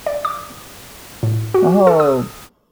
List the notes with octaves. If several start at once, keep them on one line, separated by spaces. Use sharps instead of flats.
D5
D6
A2
F#4
A4
D#6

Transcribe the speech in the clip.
然后